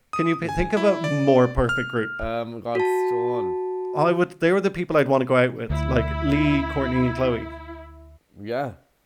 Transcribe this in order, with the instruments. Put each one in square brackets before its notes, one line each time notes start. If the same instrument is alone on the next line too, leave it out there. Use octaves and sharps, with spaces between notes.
[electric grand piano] D#6
G#5
E4
D5
F6
[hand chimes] F#4 A5
[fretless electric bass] D2 [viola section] E4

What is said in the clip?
Can you p- think of a more perfect group? um, God, Stone. I would. They were the people I'd want to go out with, like Lee, Courtney, and Chloe. Yeah.